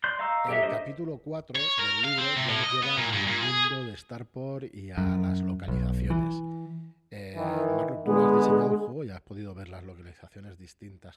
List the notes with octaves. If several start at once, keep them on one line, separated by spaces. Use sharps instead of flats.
D5 C6 G6
D#5 F5 A#5 C#6 E6
G4 A4 C#5 D#5 E5
A#3 D4 G#4 C5 D#5
C#5
A#4
F5
C4
C3
A2
D#5
B3
A#2
G2
A#2
G#4
F#2
B1
E3
D#3 E3
D3 G#3 B3